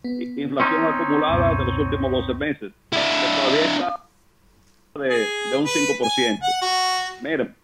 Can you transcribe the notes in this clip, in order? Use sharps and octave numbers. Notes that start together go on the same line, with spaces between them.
B3
C4 C#4 D#4
C#2 F#2 B2
D4 E4
G#4
B4
G#5
F#5
F#4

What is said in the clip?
inflación acumulada de los últimos 12 meses, que todavía está de, de un 5%. Miren,